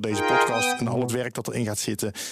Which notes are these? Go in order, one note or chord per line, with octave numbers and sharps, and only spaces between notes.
D#4 F4 G#4 A#4 G5
B3 G5 D#6
B2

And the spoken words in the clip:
deze podcast. En al het werk dat erin gaat zitten.